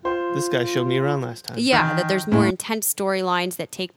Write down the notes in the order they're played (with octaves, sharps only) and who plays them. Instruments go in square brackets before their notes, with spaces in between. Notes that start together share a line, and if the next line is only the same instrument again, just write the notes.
[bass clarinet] F4 [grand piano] C5
[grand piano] D#3 [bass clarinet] E3
[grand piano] A2 [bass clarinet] A#3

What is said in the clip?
this guy showed me around last time." Yeah, that there's more intense storylines that take